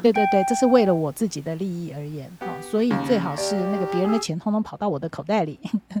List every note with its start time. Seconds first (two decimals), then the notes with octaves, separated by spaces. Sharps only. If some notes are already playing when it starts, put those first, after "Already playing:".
0.14 G5 D7
2.41 B3 G4
2.91 D#2 C#3
3.38 G4 D5
4.04 G#4 E6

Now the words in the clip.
对对对，这是为了我自己的利益而言，好，所以最好是那个别人的钱通通跑到我的口袋里。